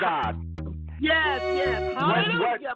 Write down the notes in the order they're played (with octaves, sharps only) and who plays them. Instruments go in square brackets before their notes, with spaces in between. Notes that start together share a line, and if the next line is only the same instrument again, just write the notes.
[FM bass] E2
D#2
[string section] F#4 D#5 F#5
[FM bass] D2
[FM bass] E3 [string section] F3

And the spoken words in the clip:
God. Yes, yes. Hallelujah.